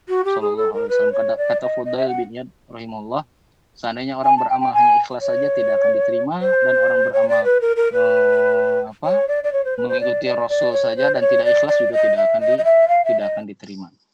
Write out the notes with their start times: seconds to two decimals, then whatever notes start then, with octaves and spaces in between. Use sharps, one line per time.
0.08 F#4
0.24 G4
0.41 G#4
0.57 A4
0.73 A#4
0.89 B4
1.12 C#5
1.37 D5
1.61 D#5
1.85 D#5
1.97 E5
2.08 F#5
4.24 G#5
4.37 A5
4.49 G5
4.60 G5
4.73 G#5
5.21 C#5
6.41 C5
7.12 C#5
7.28 D5
7.44 B4
7.61 A#4
7.76 A#4
7.92 B4
9.05 C#5
9.28 D5
9.43 D5
9.52 C#5
9.64 C5
9.77 B4
9.88 C5
10.00 D5
10.24 D5
10.49 D5
10.72 C#5
10.96 C5
11.15 D5
11.20 C#5
11.44 D5
11.68 D5
11.92 D#5
12.16 E5
12.40 D#5
12.58 D#5
12.64 E5
12.88 F5
13.04 E5
13.20 D#5